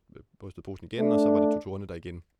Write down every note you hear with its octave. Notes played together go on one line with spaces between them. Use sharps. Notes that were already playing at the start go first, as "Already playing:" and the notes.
A3 D4